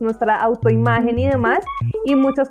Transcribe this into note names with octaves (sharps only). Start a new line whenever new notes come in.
A#2
B3
F#2
G#2
F#4
C#6
A#2
A4
D6